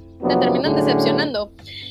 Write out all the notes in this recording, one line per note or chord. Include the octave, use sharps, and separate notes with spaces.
C3 F3 F#3 A#3 B3 D4
A2 D3 F#3 G3 C#4 G#4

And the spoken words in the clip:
te terminan decepcionando.